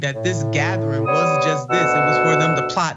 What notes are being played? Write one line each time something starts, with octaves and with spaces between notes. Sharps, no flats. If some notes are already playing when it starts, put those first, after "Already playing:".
A2
G3 B3 C#5 D#6
D2 B2 F#5 E6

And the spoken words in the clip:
that this gathering was just this. It was for them to plot